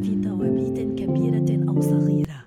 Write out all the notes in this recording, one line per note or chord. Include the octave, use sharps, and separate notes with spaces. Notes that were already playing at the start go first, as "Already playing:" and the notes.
Already playing: A2 G3 D4 F4
C3 A3 C4 G4
D3 F3 C4 F4
D3 F3 D4 A4